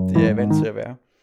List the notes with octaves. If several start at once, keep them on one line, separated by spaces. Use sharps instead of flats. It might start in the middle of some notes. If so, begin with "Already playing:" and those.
Already playing: F#2
G#2 E3
G#2
D#3